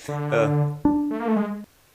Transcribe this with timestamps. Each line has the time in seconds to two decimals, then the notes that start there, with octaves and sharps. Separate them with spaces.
0.08 D3
0.85 D4
1.11 A3
1.20 A#3
1.28 A3
1.36 G#3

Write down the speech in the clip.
uh,